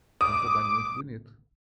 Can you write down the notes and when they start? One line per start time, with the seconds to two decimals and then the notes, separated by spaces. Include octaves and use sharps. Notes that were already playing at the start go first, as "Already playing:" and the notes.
0.21 D6 D#6